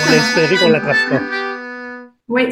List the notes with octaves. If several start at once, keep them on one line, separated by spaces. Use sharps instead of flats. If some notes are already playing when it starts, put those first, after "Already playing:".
Already playing: B3
B3 G4 B4 B5
A4 A5
G4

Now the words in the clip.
On a espéré qu'on ne l'attrape pas. Oui,